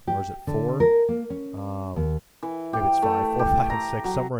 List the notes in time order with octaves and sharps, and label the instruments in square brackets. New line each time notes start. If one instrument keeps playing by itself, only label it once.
[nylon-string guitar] G4
D3
A#4
A#3
C#4
D#2
[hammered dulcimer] E3
G4
A3
G4
A#5
F#3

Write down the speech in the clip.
or is it 4? Um, maybe it's 5, 4, 5, and 6, somewhere